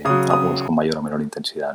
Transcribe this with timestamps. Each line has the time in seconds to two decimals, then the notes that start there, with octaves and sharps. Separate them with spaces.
0.05 C#3 F#3 D#6
0.30 D#6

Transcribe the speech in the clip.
algunos con mayor o menor intensidad.